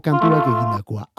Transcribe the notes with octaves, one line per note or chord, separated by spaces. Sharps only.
F4
A3
F4